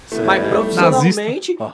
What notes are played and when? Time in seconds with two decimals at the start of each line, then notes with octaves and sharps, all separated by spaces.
0.12 E3 A3 B3 E4
0.28 G3
0.44 G3
0.61 A3
0.77 D3 F#3 G3 B3 D4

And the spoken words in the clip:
Certo. Mas profissionalmente Ó.